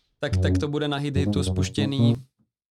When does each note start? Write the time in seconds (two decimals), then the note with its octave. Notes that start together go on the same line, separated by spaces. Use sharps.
0.32 F#2
1.16 F#2
1.26 G#2
1.36 F#2
1.46 F#2
1.56 F#2
1.78 G#2
1.99 A#2